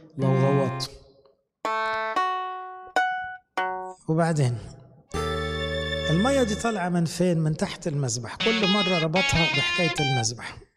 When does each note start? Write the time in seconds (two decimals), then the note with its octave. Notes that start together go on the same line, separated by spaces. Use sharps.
0.22 C3 F#3 F4
1.65 A3
2.16 F#4
2.96 F#5
3.57 F#3
5.14 D#2 G4 A4 C#5 A6
8.41 F#3
8.64 G#4
9.16 C#4
9.36 D#4
9.54 F4
9.98 G5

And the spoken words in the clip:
لو غوطوا وبعدين المية دي طالعة من فين؟ من تحت المذبح. كل مرة ربطها بحكاية المذبح.